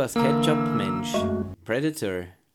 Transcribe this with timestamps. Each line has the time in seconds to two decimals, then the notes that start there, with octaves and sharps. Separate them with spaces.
0.16 D3 E3 A#3 A#5 E6
1.14 F#2 G#3 A3 F#4